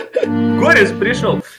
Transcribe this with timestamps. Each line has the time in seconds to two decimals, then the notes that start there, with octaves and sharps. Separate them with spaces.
0.20 G#2 F3 A#3 D4
0.97 D2 C#3 F#3 A3 D4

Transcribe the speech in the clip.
Горец пришел.